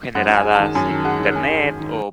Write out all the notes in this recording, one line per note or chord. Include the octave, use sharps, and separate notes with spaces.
F#2 F#5
F#2
G#5
G#3
A5
D#3
F#2 G#5
D#3
G#3 F#5
D#3
D#3 G#5
G#2
G#2
D#3